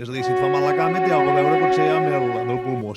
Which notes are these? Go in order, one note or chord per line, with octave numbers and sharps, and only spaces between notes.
C#4 F#4